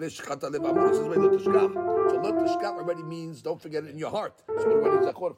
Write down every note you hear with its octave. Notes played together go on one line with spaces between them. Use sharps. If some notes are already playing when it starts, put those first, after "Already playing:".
E4
F4
G4
A3 A4
G3 G4
G3 G4
F4
A4
G4
F4
E4
F4
A4
A#4
A3 A4
G4
F4